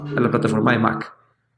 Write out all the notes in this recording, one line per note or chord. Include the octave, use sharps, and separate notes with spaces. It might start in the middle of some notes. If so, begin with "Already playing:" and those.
Already playing: D3
A3 E4 G#4
D3
A3 E4 G#4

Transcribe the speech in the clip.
a la plataforma de Mac.